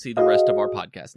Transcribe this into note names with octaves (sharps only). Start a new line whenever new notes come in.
F#4 G#4 B4 D#5 F5